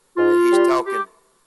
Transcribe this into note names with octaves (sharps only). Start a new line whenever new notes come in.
G#2 F4
G3
G4